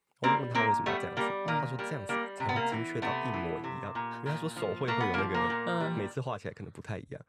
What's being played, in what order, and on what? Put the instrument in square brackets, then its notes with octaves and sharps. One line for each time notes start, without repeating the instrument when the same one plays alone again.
[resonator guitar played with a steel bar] G3 A#3 C4
A#2 A#3 C4
G3 A3 B3
G3 A#3
A#2 A#3
G3 A#3
G3 A#3
C3
B3
A#3
E3
C3 A3 B3
E3
C3
A#2
A#2
F3
A3 A#3
B3
A#3
F3
A#3
A#2
G3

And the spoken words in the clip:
我就问他为什么要这样子，他说这样子才会精确到一模一样，因为他说手绘会有那个，嗯，每次画起来可能不太一样。